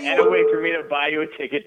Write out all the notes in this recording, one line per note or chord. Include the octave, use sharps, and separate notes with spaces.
A4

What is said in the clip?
do you? And a way for me to buy you a ticket